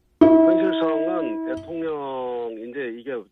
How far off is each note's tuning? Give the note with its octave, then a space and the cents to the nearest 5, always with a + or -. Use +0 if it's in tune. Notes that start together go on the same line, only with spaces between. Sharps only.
E4 -30